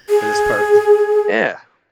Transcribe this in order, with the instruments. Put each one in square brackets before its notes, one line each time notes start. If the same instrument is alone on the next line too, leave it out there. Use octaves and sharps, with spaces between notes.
[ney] G#4